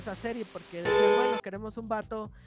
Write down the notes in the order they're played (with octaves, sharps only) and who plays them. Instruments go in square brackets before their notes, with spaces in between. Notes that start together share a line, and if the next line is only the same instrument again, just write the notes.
[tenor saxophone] G#3 [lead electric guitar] A4 A5 [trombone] B4